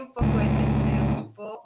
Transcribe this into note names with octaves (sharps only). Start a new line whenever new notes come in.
C#2 A2